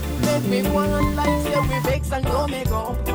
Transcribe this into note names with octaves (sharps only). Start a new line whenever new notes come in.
B2
G3
G3
D4 C6
D4 B5
D3 C6
B5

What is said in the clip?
Make me one like say we vex and no make up.